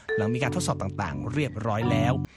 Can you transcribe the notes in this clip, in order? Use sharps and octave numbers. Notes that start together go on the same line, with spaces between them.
A4
F#2 C#3 F#3 B3 D4
F#2 C#3 F#3 B3 D4
F#2 C#3 F#3 B3 D4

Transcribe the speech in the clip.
หลังมีการทดสอบต่างๆ เรียบร้อยแล้ว